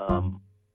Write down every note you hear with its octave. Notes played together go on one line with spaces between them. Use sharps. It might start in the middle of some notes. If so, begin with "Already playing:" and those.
F#2 F4